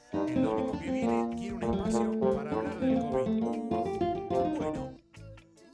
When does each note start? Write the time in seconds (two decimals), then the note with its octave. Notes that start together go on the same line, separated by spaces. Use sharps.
0.13 G2 D#4
0.36 C4
0.43 A2 D4
0.58 C4
0.73 D4
0.87 C4
1.02 A#2 A#3
1.62 A#2 A3
1.73 G3
1.85 A3
1.92 A#2
2.21 C3 G3
2.51 A2 D4
2.66 D4
2.82 C4
2.90 A3
2.96 A#3
3.11 C3
3.26 A3
3.41 A#2 A#3
3.70 A2 F4
3.85 G4
4.01 F4
4.15 G4
4.30 C3 F4
4.40 D4
4.45 D#4
4.60 D#3 D4
4.75 C4